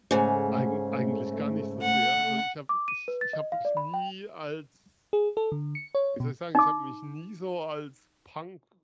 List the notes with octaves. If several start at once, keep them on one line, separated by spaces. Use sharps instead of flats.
G#2 C#3 A3
F#5
D6
D#7
B4
A6
D#5
F5
D5
B5
G5
G#4
A4
D3
C#7
C#5
B2
D#4 D6